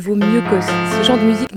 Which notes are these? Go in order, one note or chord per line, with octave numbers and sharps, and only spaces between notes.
F3
G#2
F3
A3
A3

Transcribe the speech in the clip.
vaut mieux que ce genre de musique